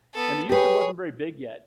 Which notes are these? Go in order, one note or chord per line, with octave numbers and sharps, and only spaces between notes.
B3 A4
G4 G#4 B4 C#5